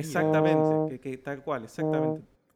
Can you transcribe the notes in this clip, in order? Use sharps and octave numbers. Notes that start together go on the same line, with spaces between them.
D#3
D#3